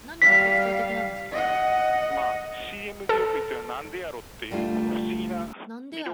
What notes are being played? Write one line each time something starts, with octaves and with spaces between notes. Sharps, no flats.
G3 F5 B6
D#5 F#5
A4
D2 G3 A3 F4